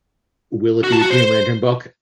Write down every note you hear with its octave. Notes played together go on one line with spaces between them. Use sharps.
F#4
A5
F#4
C5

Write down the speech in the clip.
Will it be a Green Lantern book?